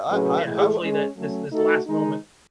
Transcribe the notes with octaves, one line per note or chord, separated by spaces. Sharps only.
A2 F#3 C#4 G#4 B4
A2 E3 G#3
G#3 C#4 G#4
F#3 A3 C#4
A3 D#4 F#4 A4
D#3 G#3 D#4